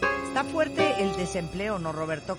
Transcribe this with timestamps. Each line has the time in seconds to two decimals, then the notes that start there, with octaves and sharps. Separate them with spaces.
0.02 C#4 G#4 C5 C#5
0.79 G4 D5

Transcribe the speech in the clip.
Está fuerte el desempleo, ¿no, Roberto?